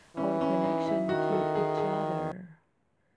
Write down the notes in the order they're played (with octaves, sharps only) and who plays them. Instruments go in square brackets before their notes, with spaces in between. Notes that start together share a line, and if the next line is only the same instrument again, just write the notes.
[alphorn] E3 [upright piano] C#4
[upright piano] C#4
D#4
E4
[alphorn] D#3 [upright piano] F#4
[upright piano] A4
G#4
G#4